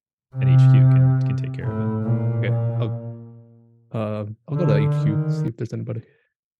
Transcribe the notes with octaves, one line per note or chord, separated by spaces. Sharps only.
C3
A2
A#2
A#2
D3
D#3